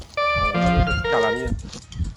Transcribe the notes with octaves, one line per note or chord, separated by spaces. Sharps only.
D5
F3
F6
A#4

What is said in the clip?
o un desescalamiento